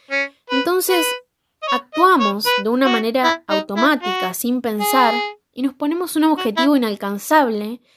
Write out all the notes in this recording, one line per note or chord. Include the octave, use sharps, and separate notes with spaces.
C#4
B4
B4
D#5
C#5
D#5
C#5
B4
F#4
E4
D#4
E4
F#4
G#4
F#4
E4